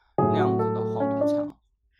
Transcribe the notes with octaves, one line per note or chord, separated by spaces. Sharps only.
A2 F#3 G#4
F#4
A4
A4
C#4
D4